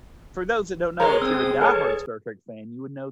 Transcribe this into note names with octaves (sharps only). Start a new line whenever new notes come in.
G#3 A#4 C#5 A#5
C4 D#6 E6
A4 B4 C#5 G#5 A5